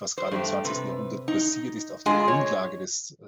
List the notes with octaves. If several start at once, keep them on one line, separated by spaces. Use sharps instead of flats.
C5
G2 A3 G4
C3 B4
D#4
G#3 D4 F4 G#4 D#5 G#5
C#5